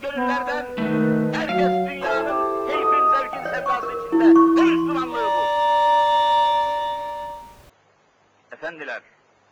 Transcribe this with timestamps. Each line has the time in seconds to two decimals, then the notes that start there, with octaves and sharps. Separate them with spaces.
0.15 B3
0.46 B4
0.78 D#3 A3 D#4
1.49 F#3 F5
2.01 E4 A4 C5 E6
2.29 G4
2.71 F#4 A4 D#5 D#6
3.33 G5
3.45 C#5
3.66 C#6
3.83 A#4
4.12 E4
4.36 C#6
4.58 C6
5.11 D5 A#5